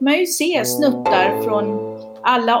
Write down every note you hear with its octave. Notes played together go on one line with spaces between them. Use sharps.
B2
A2 C#3 C5 A5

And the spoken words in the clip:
man ju se snuttar från alla